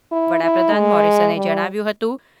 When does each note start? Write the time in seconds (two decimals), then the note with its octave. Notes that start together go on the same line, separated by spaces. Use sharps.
0.12 E4
0.44 E4
0.74 G#3
1.37 G3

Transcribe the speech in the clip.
વડાપ્રધાન મોરિસને જણાવ્યું હતું